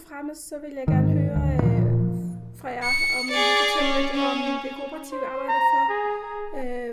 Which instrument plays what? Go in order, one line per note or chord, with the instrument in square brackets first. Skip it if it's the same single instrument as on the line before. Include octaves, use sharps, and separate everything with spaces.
[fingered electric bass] G#2 D#3
D2
A#2 F3
[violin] C#7
G#4 D5
C#4
C#4
[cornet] C5
A#5
G#4
G#4